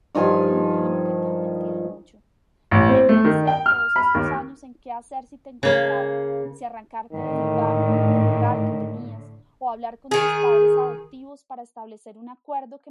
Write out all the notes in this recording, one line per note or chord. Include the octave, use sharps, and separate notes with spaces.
G2 D#3 F3 G#5
A1
C4
A3
D#3
G5
F6
B5
D#2
C#3 A#3
A2 D3 D#3
D#3 G#4